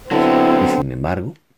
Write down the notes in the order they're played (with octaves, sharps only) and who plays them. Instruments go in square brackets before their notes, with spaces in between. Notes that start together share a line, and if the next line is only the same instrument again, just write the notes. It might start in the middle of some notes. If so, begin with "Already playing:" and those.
[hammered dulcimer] D3 [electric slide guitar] F#3 B3 [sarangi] C4 [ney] E4